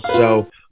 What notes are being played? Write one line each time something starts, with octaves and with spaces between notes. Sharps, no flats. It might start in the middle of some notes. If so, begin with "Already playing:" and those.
F4 B4 F5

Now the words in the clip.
So,